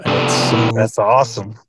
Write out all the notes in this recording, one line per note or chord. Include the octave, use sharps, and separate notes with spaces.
C3 F3 B3 D4 A4
E4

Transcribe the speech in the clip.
And it's so that's awesome.